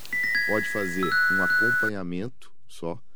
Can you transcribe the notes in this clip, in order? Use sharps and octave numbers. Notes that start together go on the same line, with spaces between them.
B6
A#6
G#6
E6
F#6
F#6